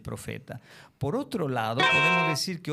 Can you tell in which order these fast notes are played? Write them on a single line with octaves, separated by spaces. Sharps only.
F#4 C5 A#4 E5